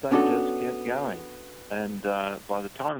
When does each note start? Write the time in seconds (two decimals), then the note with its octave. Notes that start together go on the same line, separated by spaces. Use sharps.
0.11 B3 C#4 D4 F4 F#4 A4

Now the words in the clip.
they just kept going, and uh, by the time